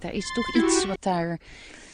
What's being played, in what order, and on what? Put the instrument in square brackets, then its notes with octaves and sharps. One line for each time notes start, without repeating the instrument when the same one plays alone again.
[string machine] C6 A6
[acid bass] E4 [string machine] F#4 G4 C#6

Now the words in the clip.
Daar is toch iets wat daar,